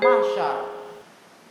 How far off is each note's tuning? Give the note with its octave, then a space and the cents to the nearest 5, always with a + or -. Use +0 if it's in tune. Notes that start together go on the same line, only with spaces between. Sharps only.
G#4 +0 C5 +0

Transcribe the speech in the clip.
mahsyar